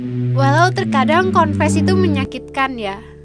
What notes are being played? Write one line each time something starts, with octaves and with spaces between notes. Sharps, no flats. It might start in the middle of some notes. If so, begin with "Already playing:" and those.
Already playing: B2
A2
G2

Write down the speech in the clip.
walau terkadang confess itu menyakitkan ya